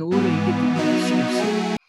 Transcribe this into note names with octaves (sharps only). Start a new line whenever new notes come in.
G#2 E3 B3
F#3 B3 D#4
F#3 A3 E4 G#4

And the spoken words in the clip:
өөрөө ингээд идэн яршиг яршиг.